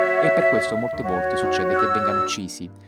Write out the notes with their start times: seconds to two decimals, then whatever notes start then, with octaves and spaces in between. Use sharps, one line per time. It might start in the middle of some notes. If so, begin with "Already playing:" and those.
Already playing: F#4 C#5 E5
1.00 F#4 C#5
1.72 F#6
1.78 E6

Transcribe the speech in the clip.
e per questo molte volte succede che vengano uccisi.